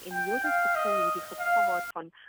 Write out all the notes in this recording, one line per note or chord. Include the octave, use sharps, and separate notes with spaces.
G5
F5
D#5
F5